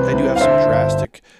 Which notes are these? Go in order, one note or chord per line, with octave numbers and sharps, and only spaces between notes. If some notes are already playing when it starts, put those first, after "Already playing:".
Already playing: C2 C3 E3 B4 C5
C2
F5
D3 C5 E5
G1